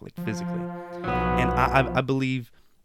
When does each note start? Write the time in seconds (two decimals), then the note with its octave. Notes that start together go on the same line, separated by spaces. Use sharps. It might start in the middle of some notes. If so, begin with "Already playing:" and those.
0.18 F3
1.04 B1 F#3 B3